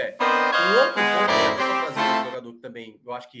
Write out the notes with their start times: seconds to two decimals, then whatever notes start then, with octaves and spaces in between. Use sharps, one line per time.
0.21 B3 C4 D4 A#4 C5 D#5
0.53 C5 C#5 D#5 F5
0.96 G#3 B3
1.27 F#2 A2 E4 C5 D5 A#5
1.58 C4 G4
1.97 A3 C4 E4 F4 A4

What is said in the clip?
É, um outro ponto, e até para trazer um outro jogador que também eu acho que